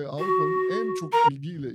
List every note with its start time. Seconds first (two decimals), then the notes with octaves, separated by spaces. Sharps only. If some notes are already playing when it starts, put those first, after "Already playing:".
0.18 F#4
1.12 A#4 A#5